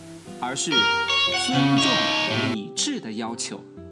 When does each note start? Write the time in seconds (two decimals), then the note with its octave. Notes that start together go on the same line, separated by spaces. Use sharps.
0.72 A#4
1.10 C#5
1.34 F#5
1.53 C#3
1.78 D#4 C#5
2.30 A2